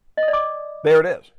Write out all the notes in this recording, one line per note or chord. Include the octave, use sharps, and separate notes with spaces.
D#5
D#6
D5
D6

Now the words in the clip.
there it is.